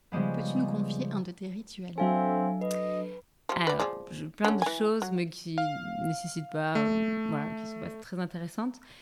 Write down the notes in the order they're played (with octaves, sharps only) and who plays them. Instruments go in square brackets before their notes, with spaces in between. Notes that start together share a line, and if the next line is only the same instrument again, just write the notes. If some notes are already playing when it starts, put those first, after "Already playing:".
[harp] C#3 F3 G3 G#3 B3
[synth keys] F#3 D4 A4 [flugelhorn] C4 [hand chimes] E5 F5 G#5
[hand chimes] B4 [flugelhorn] D#5
[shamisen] F3 G3
B4 D5
F3 G#4 D5
D3 C#4
E3 G#5
F#3
[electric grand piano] F5
A3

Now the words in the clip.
Peux-tu nous confier un de tes rituels? Alors, je, plein de choses, mais qui nécessitent pas, euh, voilà, qui sont pas très intéressantes.